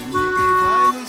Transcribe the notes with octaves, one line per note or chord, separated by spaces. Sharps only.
F#4